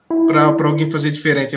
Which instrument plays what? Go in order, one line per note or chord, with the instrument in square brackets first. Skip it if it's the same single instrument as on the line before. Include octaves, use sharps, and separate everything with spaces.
[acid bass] E4